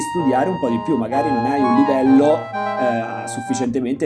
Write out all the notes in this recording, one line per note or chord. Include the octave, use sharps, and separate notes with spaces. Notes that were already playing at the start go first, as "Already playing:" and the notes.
Already playing: A#5
A#2
G#3
A#2 G#5
G#3
C#6
B5
A#5
G#5
A#2 G5
G5
E5
G#3 G5
E5
G5
A#2
G3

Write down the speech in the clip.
studiare un po' di più, magari non hai un livello eh, sufficientemente